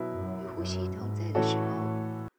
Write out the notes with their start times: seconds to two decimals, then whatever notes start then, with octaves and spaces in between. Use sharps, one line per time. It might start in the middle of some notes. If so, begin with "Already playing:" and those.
Already playing: B2 F#3 B3 E4
0.12 F#2
0.53 F#2
0.94 G#2
1.34 A2 E3 A3 C#4 F#4 A4
1.75 A2